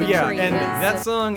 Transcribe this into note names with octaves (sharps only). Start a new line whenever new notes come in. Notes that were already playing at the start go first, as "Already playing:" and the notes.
Already playing: E3 B3 D#4 F#4
A2 F#3 C#4 F#4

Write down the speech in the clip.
yeah, and is that song